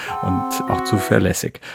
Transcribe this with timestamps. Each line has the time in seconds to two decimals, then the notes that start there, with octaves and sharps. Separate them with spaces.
0.06 G#4 F#5 G5 A5 C6 E6
0.31 C4
0.68 F#4 A#6
0.94 E4 B4 E5